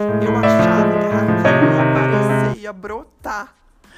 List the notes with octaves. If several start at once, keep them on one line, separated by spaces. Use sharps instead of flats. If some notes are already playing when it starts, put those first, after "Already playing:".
Already playing: G#3
A2
A2
A2 D5 E5
F3
G#3
G#3
A2
F3
C3 C#5 D#5
D#3
C3
C3
G#3
C3